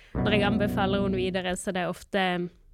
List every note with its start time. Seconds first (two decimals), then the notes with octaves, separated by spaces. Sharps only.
0.15 C2 F#2 B2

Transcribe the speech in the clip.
når jeg anbefaler henne videre, så det er ofte,